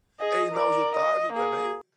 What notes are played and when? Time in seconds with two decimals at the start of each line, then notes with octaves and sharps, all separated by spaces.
0.19 G#4 D#5
0.52 A#4 D5
0.95 D#5
1.33 A#3 G#4